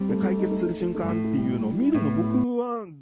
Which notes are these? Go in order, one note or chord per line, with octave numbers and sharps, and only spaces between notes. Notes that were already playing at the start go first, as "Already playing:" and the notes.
Already playing: G3 C4
A3
A3
D#4
A3
A3
A3
A3
G2
A2 E4
E4
G3
G3
E4
E4
A2 B4
B3
E4